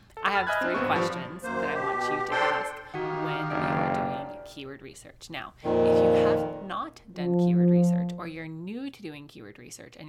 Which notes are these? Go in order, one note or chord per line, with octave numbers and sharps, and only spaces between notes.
A4
B5 F6 A6
D#5 E5 G#5 B5 F#6 G#6
C4 D4
G#1 B3 C4 C#6
G2 F3
F#2 A#3 C5
B2 G4
D4 A4 C5 G5 C6
D#3 F#4 G4 A#4 F5 F#5
F#1 D4 D5 G5
F2 A#2 D#3
F3